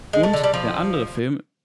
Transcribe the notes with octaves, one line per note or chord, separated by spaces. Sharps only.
G#3
A3
D3
G3
F3